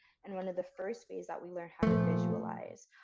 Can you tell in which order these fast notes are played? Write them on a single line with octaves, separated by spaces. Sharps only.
A3 F3 A#2